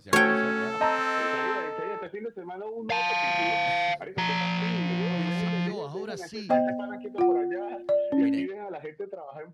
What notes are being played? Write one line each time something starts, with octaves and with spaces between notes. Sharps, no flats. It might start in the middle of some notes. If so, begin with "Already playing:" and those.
A3 C#4 F#4 A4 C#5 G5
C4 D#5 A5 A#5
F5 A5
F3 A#5
B3 C5 D#5 G5
F4 F#5
D5
C#4